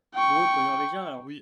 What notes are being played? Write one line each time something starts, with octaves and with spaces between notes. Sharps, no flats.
G5 C#6